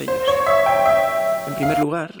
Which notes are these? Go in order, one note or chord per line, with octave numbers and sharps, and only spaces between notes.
C5
C#5
E5
G5
E5
F5